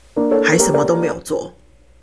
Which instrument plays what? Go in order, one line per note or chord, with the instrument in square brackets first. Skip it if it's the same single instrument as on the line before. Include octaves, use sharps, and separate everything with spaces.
[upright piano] A#3 D4
A4 C#5
G4 A#4
A#4 D5